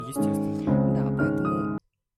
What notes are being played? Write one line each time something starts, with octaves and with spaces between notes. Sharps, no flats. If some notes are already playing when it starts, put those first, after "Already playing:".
Already playing: D#6
G#2 D#3 G#3 C#4
C#2 C#3 G#3 C4
G#2 D#3 G#3 C#4 F6
D#6